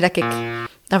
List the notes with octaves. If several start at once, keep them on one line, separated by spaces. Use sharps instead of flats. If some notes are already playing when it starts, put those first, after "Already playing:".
A#2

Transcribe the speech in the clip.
dat ik dat